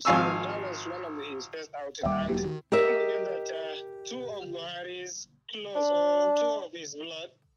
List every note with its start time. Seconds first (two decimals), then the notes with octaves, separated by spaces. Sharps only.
0.05 G#1 F3 F5 G#5 C#6 E6
2.03 D1 D#2 G3 E5 G5 D6
2.29 E1 F#3 A#3 F#4 G4
2.44 D#3 F#4
2.72 G4 A#4 D#5 E5
5.76 D4